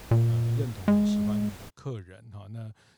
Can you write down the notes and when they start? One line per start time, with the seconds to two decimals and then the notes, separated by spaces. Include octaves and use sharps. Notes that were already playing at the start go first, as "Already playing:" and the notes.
0.11 A#2
0.88 G#3